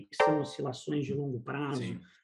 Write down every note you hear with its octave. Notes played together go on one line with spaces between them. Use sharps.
A4 C5 D5 G5 A#5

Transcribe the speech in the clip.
que são oscilações de longo prazo, Sim.